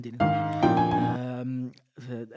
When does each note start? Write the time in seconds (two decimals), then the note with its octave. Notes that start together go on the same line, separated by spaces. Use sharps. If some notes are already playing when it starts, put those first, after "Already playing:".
0.20 G#2 D#3 F5
0.63 A#2 F3 G5
0.77 G#5
0.91 G#5